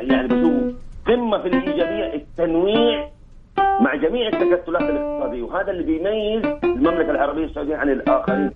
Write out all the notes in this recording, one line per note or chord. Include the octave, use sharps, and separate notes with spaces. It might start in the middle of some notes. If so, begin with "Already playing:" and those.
C4
B3
C4
D4
E4
D4
G4
E4
F4
D4
D4
F4
E4
D4
G3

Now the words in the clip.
يعني بشوفه قمة في الإيجابية التنويع مع جميع التكتلات الاقتصادية. وهذا اللي بيميز المملكة العربية السعودية عن الآخرين.